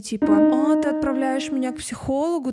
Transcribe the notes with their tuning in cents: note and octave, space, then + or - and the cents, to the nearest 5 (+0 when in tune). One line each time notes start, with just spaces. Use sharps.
D#4 -15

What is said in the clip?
типа, о, ты отправляешь меня к психологу,